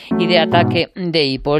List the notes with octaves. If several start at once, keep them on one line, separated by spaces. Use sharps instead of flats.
F#3 A3
G#2 B2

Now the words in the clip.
y de ataque de hipo.